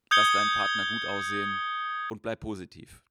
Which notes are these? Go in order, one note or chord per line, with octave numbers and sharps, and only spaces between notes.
D#6 G6 G#6 C#7 G7